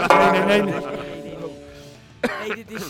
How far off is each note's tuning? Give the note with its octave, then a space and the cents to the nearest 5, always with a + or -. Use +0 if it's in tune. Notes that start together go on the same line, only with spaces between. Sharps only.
D3 -40 G3 +0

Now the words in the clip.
nee, nee, nee, nee. Nee, dit is...